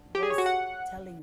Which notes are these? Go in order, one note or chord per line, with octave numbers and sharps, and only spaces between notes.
G4
G#4
C#5
F#4
F#5